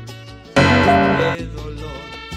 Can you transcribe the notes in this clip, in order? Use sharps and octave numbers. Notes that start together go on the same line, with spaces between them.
F#1 C#5
B3
G3 F5
B4